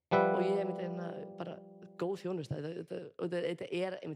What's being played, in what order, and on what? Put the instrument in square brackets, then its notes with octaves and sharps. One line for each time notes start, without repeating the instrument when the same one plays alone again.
[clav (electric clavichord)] F3 G3 B4 E5 F#5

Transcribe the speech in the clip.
og ég einmitt einna bara góð þjónusta og þetta, er,